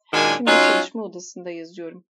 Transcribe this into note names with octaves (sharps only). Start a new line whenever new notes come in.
F#2 A#2 D#3 G#3 D4 G#5
F#3 C#4 D#4 F4